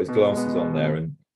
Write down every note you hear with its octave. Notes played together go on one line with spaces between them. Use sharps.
B2
G#3 B3
B2